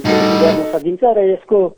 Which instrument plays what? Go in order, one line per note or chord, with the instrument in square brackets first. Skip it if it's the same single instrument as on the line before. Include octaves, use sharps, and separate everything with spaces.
[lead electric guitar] A2 G3 [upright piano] D#4 F#4 A4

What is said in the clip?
खेती गर्न सकिन्छ र यसको